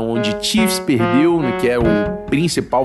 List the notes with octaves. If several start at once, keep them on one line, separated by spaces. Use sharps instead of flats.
G#3
F3 F#3
F3
F#3
D#3
F3 G#3
F#3
F3